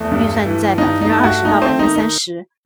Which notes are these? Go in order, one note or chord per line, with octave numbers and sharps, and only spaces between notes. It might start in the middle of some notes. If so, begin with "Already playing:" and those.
Already playing: E2 A3
G2
E3
G2 D#4
D#4
A3
F#4
A3 D#4
C4
D#3 D#4
D#4